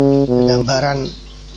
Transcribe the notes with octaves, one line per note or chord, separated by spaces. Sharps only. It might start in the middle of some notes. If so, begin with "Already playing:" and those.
Already playing: C#3
B2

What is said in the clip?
gambaran